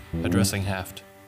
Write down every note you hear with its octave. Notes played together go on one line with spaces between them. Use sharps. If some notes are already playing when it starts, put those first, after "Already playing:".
E2
F2
G2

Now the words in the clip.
addressing Haft.